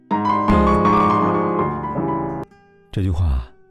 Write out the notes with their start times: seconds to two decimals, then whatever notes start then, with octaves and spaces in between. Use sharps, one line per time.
0.11 G#2 A#5
0.25 B5
0.29 C6
0.48 F3 G#3 C6
0.67 C#6
0.85 G#2 C#6
0.93 D6
1.00 C#6
1.10 C6
1.22 F3 G#3
1.34 C#6
1.59 D2 C6
1.83 B5
1.95 C#3 E3 G3
2.08 B5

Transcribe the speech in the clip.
必有邻。”这句话